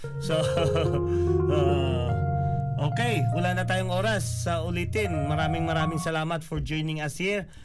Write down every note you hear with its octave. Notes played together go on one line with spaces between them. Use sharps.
C#3 A#4
F#3
C5
F2
G#4
F2
D#3 F4
F2
D#3 F#4
F4
F2
F#4
F#3 A#4
F#3
C#3 F5
C#3
A#2
A#2
F3 F5
A#2
A#2 D#5
F#3
A#2
A#2
F2
F2
F2
F2
G#2 D#5
F5
D#5
D#3
F#3 F#5
D#3
F3 C#6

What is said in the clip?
So uh, Okay, wala na tayong oras sa ulitin. Maraming maraming salamat for joining us here.